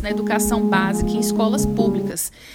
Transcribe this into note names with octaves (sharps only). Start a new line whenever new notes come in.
G#3
G#3
G#3
F3
G#3
G#3
G#3
C#3
G3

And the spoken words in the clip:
na educação básica em escolas públicas.